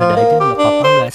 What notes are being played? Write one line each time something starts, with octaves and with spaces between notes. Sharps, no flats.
F3
A#3
G4
D4
C5